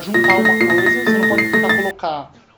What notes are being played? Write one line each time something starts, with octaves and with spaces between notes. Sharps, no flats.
A#2 A#6
A#6
C7
A3
A#6
A#2 C7
A#6
A6
A#2 A#6
A3 A6
A#6
A2
C7
A3 A#6
A6